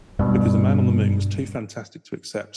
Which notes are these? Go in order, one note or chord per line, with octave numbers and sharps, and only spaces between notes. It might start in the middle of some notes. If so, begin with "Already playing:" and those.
G2 B2